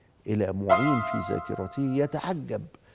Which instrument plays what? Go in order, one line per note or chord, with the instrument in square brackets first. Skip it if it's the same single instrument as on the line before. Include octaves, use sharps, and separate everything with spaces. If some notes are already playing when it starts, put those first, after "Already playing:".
[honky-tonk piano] E5 F5 C6 D#6 C7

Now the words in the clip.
إلى معين في ذاكرته يتعجب